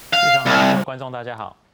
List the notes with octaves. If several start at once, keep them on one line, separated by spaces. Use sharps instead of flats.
F5
C2